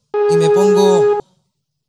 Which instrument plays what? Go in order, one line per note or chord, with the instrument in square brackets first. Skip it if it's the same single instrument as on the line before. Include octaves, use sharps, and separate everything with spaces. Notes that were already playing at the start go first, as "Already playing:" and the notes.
[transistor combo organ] G#4